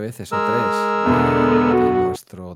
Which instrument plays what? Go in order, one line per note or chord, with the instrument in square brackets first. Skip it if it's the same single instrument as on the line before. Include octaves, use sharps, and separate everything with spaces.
[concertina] G#3 A#4 E6
[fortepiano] E2 B2 [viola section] D3 B3
[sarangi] F#4